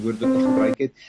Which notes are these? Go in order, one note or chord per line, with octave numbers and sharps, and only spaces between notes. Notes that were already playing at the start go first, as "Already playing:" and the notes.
C4
C4
D4
C4